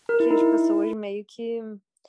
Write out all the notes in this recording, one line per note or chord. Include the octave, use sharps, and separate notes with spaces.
A#4
E4
D#4
E4